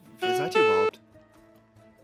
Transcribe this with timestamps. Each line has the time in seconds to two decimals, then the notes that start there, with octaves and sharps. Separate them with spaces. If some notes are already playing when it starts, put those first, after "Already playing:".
0.22 F#4
0.55 A4